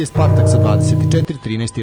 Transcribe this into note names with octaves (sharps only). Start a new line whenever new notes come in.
G2 B2 D#3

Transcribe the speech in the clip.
je Spartak sa 24, 13.